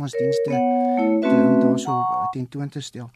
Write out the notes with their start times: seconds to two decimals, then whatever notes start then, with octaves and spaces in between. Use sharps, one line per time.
0.13 A#4 C#5
0.48 B3 C#5 F#5
0.97 A3 E4 C#5
1.22 A3 C4 C#4 F#4 B4 E5
1.85 F#5 A#5 C#6